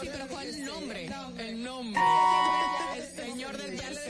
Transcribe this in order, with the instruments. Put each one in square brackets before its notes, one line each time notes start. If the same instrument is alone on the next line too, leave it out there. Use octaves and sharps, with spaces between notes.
[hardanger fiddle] F#4 B5 [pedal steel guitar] A#5